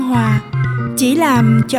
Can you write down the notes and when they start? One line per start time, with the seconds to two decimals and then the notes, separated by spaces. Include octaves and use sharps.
0.15 B2
0.26 C3
0.53 C3
0.64 B2
1.36 B2
1.40 C3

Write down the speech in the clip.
hòa, chỉ làm cho